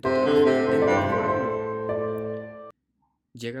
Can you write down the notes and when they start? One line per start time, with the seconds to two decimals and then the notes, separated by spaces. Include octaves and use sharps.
0.05 C3 C5
0.26 D3
0.36 A4
0.46 C3
0.67 A2 C5
0.82 G2 D5
0.96 C5
1.07 A2 C5
1.20 A4
1.28 C5
1.89 D5